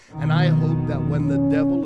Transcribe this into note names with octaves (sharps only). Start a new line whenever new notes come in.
F1 B2 D#3
C#4